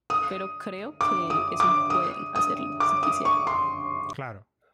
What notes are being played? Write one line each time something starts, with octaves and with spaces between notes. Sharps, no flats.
D#6
D6
D#6
D6
D#6
D#6
D6
D#6
C#6
C6